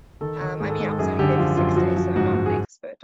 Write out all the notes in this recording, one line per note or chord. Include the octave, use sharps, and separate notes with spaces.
D#3 A4
D#3
G#2 G#4
A4
G#2 G#4
A4
F#2 G#4
D3 G4
F3 F4
F#2 F4
F3 F#4
F3
G#2 F#4
G#2
G#4